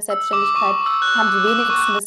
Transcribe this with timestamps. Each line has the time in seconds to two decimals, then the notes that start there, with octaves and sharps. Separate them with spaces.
0.10 E6
0.33 D6
0.56 C#6
0.71 D6
0.86 E6
1.02 F#6
1.16 E6
1.32 E6
1.47 D6
1.70 C#6
1.82 F#6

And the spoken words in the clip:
Selbstständigkeit haben die wenigsten das